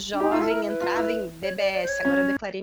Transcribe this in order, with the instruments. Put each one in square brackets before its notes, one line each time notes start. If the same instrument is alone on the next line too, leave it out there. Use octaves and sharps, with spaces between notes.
[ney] D4
[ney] D#4 [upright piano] G4
[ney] D#4 [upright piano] F4
[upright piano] E4 [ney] A4
[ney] A#4
B4
[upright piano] F4
E4
[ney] C#5
D5
D5
C5
C#5
[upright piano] C#4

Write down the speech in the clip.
jovem, entrava em BBS, agora eu declarei